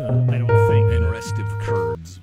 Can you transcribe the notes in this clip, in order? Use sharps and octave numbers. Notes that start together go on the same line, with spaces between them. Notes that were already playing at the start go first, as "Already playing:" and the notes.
Already playing: D#5
B2
A#2
G#2 A#4
G#2
E2
F#2
G#2
A#4